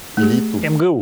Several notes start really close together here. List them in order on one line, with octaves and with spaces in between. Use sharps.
A3 G#4 G4